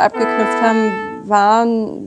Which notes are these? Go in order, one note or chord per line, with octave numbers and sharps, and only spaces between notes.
B3 E4 A4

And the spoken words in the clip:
abgeknüpft haben, waren